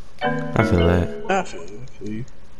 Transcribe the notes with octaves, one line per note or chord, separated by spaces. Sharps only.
D#3 A#3 C4 B4 D5 F#5
G#3 A3 D#4 F4 A#4 C#5
G#4 B4 E5